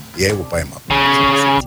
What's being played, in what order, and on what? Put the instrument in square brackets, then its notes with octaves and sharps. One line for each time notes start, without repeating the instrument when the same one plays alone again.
[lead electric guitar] C#3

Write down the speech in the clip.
Я его поймал. С ума сойти.